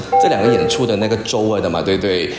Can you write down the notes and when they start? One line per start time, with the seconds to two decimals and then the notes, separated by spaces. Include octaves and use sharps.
0.12 B4 G5
0.43 G#4 A#4 D5
1.02 A5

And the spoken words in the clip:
这两个演出的那个周二的嘛，对不对？